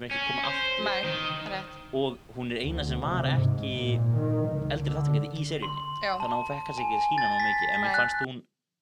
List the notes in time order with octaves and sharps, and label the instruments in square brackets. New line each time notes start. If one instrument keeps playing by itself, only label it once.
[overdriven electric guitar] C#4
C5
D#3
[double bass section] D2
C3
G#2
A#2
D#3
C#2
D3
[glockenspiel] C6
A5
G#5
A6
B6
F#6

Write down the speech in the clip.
er ekki komið aftur. Nei, og hún er eina sem var ekki eldri þáttangandi í seríunni. Já, þannig að hún fekk kannski ekki skína nóg mikið en mér fannst hún